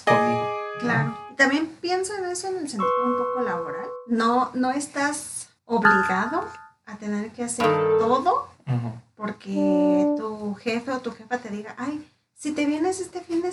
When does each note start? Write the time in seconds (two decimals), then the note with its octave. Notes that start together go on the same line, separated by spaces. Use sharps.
0.07 G#4 D#5 G#5 D6
2.79 B4 C6 C#6 E6
5.85 A5 D#6 F6 F#6 G#6 A6
7.60 G2 D#3 A4
9.55 D4